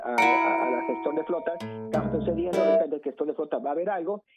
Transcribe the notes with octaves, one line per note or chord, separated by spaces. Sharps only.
E4 F#4 F#5 A#5 C#7 D7
A2
C2 G2 G#3 A3
G3 B3 E4 A#4 D5 E5